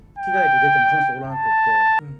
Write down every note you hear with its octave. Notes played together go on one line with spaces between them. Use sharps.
G5
A5